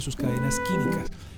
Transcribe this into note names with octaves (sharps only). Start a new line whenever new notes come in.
D4
A3 C4 B4
G3 B3
E3 G3